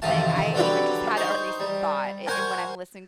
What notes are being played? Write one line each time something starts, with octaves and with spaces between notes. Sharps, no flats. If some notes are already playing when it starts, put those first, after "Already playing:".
A1 F2 C3 D#3 F4 A5
D3 F#3 G3 A4 B4 D5
D#4 C5 C6 C#6
G3
A#4 C5 F#5 G#5 C#6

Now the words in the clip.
thing. I even just had a recent thought, and when I'm listening